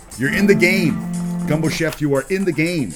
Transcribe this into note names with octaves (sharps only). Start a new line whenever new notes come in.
F3 A3
F3 A3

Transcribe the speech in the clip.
You're in the game. Gumbo Chef, you are in the game.